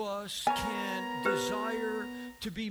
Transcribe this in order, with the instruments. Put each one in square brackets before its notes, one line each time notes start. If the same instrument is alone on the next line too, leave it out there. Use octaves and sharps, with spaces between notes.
[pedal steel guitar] B3 A#4 C#5 [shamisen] G#5 [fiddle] A#5
[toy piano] G4 B4 C5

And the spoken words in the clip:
us can desire to be